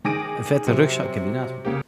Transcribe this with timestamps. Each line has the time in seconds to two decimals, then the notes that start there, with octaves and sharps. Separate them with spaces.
0.04 D#3 G#4 D6 A#6 D7 D#7
0.67 C3 F#3
1.65 C#3 A#3 G4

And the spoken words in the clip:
een vette rugzak, ik heb die naast me.